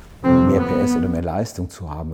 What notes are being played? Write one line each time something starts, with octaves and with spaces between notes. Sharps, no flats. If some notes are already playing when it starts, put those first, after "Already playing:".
G1 F2 C3 C4
B3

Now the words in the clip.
mehr PS oder mehr Leistung zu haben.